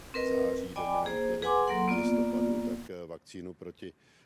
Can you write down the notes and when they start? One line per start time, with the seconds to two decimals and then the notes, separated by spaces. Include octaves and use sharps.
0.14 C4 A#4 B4 D#5
0.76 D5 D#5 G5 G#5 B5 D6
1.05 A#3 G#4 C5
1.42 G#4 B4 F#5 G#5 C6 D6
1.67 F#3 A#3 A4 F#5 C6
1.87 A#3 B3 F4 D5